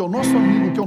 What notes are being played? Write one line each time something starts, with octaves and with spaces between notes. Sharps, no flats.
C3 E3 A3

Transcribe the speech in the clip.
é o nosso amigo, que é o